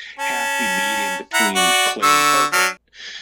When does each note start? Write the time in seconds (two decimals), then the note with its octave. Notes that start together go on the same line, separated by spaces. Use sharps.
0.19 C#4 A5
1.33 E4 F#5 A#5
1.56 F#4 D5
2.03 D3 C#6 E6
2.53 F#3 D4 F6